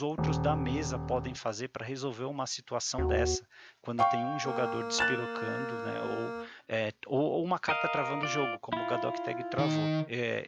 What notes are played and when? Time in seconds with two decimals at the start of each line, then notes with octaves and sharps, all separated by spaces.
0.18 D#1
2.98 D#2 F#4
3.99 F5 G5 C#6
4.44 A#3
4.99 F#6 A6 E7
7.69 A#4 D#5 F5
8.23 F4 D5
8.73 E4 F4
9.58 D#3